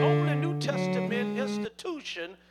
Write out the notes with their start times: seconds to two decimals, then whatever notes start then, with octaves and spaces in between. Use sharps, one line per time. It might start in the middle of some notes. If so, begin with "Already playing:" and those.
Already playing: D3
0.69 F#3
1.11 G#3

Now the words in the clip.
only New Testament institution